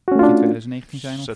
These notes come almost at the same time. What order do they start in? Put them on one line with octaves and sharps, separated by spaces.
F#4 C#4 A3 F4 D4